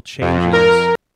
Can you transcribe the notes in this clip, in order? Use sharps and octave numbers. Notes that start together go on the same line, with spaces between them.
F2
A#4